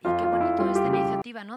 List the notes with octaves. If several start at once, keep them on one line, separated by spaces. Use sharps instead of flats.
F2 F4
F4
F2
E4
G3 F4
G4
C#3
G4